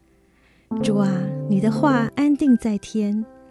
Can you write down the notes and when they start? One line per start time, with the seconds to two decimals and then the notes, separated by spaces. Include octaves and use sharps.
0.71 A3
0.80 D3 C4
1.66 A3
1.75 C4
1.90 C4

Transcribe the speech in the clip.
主啊，你的话安定在天。